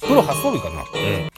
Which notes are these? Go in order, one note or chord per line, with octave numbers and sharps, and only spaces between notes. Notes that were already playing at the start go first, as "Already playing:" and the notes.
D3 D#3 G3 D#4
C#5 G#5 C6
A#1 E2 D#3 A#5 B5 D6